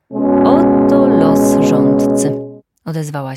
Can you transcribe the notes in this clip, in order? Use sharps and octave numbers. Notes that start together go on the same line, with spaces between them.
B2 G#3 C#4